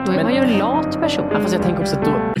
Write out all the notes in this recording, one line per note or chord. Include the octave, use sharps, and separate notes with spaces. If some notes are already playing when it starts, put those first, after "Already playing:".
Already playing: G1 C4
C#4
F#2 D4
D#4
G1 D#4
D4
D3
G#3
C#2 G3
G3
B2 A3